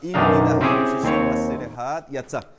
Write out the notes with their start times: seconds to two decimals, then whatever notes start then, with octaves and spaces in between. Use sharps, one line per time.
0.14 B1 F#2 D#3 D4 D#4 F5
0.61 C4 C#4 E4 G4 G#4
1.04 D#2 C4 C#5